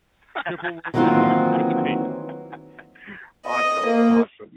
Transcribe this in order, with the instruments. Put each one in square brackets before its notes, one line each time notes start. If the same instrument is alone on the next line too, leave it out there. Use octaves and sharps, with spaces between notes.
[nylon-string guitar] D#3 E3 F#3 A#3 C4 F4
[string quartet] D#5
A#3